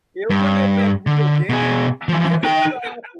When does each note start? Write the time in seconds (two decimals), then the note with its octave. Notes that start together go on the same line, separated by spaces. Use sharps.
0.30 G2
1.07 D3
1.49 B2 G#4
2.09 E3 F3
2.44 D#4 G5